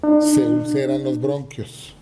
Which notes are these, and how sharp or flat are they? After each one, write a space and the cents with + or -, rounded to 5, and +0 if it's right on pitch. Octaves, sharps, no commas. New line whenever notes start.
D4 +45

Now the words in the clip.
se ulceran los bronquios.